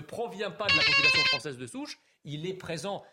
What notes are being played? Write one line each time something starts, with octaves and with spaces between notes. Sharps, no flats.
C#5
A4
C5
C#5
C5
C5
C5